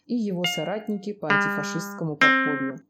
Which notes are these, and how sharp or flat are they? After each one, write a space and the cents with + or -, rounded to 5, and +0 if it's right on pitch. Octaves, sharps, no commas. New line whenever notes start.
F5 +25
G3 +40
C4 +20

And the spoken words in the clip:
и его соратники по антифашистскому подполью.